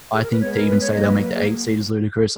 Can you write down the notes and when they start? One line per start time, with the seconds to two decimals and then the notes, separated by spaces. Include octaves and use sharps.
0.12 G#4
0.23 A#4
0.31 B4
0.40 G#3 B3 C#5
0.54 A#4
0.68 B4
0.80 C#5
0.94 F#3 A#3 D#5
1.07 B4
1.21 B4
1.34 G#4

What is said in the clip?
I think to even say they'll make the eight seed is ludicrous.